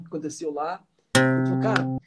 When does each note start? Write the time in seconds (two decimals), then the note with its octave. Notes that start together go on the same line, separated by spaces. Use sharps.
1.15 C3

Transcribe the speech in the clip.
que aconteceu lá. Ele falou, cara,